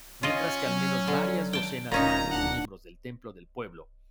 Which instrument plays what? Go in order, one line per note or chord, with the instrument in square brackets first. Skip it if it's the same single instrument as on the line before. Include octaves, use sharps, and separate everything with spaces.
[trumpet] C#4 [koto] F4 D#5
[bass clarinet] F#3
[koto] D3
G5 A5
[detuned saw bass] D1 [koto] A#2 C#4 D#4 [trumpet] A#5
[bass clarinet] D4 [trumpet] F#5